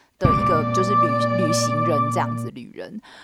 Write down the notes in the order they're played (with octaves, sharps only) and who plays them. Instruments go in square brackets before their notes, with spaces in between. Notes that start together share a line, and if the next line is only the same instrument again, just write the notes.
[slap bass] A#2 G#3 C4 [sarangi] D5 [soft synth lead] D6